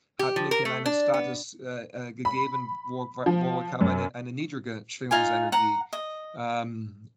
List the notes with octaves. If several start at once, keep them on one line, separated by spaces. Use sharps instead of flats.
G4
F3
A#4
A3
D4
B3
B5
F3
F#2
D#4 F4 F5 G#5
F#5 A#5
D#5